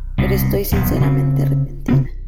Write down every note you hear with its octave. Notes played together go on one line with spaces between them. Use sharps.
C2 B2
D#1 B1 F2 B3
C#3 C4
C3 B3 C4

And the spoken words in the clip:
pero estoy sinceramente arrepentida.